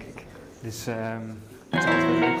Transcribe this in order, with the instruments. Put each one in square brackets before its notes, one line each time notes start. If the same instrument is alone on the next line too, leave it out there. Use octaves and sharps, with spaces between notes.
[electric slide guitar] E2 F#3 C5 [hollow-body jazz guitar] G#5
[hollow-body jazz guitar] E4 C#5
[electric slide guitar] A#4 F#5 A#5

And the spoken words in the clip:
ik. Dus um, het is altijd wel leuk